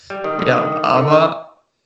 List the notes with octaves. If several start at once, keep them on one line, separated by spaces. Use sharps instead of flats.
G3
D#3
D3
D#3
D3